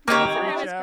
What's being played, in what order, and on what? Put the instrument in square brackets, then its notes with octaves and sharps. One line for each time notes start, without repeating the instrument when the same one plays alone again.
[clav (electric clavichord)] A#3 [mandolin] C4 D#4 G4 C#5